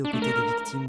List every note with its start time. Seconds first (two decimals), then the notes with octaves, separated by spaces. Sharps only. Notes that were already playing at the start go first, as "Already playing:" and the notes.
0.05 D4
0.13 A3
0.22 A#4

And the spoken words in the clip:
aux côtés des victimes